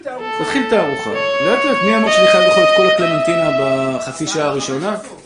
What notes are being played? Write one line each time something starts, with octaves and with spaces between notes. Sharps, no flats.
A4
C#5
D#5
E5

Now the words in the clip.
תתחיל את הארוחה. לאט לאט, מי אמר שאני חייב לאכול את כל הקלמנטינה בחצי שעה הראשונה?